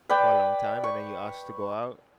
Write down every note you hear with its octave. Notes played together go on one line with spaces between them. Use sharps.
B4 D5 G5
C#6